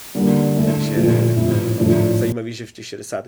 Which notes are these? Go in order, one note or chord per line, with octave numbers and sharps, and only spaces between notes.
D3 G3 A#3
D3 A3 E4
A#2 F3 A3
A2 F3 C4 E4
A2 F3 A3 D4